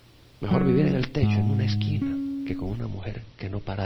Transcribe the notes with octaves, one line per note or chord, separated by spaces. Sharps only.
F#3
G#2
C#4